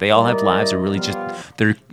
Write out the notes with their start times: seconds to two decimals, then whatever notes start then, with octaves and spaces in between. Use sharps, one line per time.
0.12 G3 E4 A#4 D5 D#5
0.93 F3 G3 B3 F4 F5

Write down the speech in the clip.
They all have lives. They're really just they're